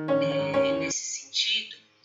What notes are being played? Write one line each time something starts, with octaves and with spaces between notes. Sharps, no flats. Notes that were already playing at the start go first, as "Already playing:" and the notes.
Already playing: D#3
A#1 C#4 C#5
D#3
C#4 C#5
G#2
D#2 C#4 C#5
E3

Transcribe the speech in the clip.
é, nesse sentido